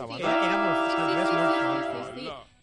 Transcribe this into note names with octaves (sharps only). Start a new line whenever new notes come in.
D#4 E4 G4 D5 E5 F5